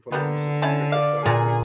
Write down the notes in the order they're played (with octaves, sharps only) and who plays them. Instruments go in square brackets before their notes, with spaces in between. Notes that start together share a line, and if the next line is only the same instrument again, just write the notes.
[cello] D3 [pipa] G3 A#3 B3
[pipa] C#4 E4 A5
[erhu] D5 [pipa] F5
[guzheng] A#2 [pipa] E3 F4 A#5 [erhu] G#4